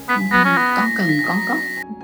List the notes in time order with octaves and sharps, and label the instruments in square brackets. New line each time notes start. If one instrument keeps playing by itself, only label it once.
[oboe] B3 [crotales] B6
[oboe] B3 [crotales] A#6
[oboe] C#4
[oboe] B3 [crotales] A#6
[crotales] A#6
B6
A#6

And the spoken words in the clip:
Con cần, con có